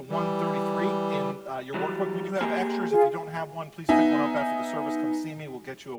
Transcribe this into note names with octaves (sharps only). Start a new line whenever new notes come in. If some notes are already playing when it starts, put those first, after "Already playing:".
E3 G3
E3 F#3 G3
A#3 G4 G#4
F4 G#4
B3 D#4 E5 G#5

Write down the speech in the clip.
133 in uh, your workbook. We do have extras. If you don't have one, please pick one up after the service. Come see me. We'll get you a